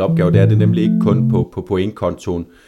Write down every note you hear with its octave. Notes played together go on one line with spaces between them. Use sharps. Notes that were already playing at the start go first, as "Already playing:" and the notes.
E3
A2
F3
A3
C3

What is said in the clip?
opgave. Det er det nemlig ikke kun på, på pointkontoen.